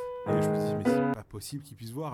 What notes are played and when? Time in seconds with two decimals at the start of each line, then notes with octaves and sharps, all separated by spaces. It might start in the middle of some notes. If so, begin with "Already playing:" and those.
Already playing: B4
0.26 G#2 D#3 G#3
0.85 C#3 B3 B4